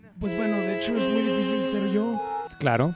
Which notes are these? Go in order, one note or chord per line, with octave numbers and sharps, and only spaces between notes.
E4 G#4 C5
C4
A4 A#4 G#5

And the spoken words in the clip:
pues bueno, de hecho es muy difícil ser yo. Claro.